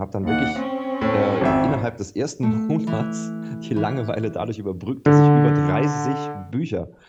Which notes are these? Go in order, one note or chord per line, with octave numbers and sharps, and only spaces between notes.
D#2 F#5
C4 C#4
A2
G#1 F2 E5
A3
E3
E3
D3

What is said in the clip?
habe dann wirklich äh, innerhalb des ersten Monats die Langeweile dadurch überbrückt, dass ich über 30 Bücher